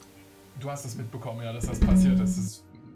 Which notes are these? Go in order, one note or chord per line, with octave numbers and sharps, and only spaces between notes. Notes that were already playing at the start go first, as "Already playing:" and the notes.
E4
C#4
G#3
F#3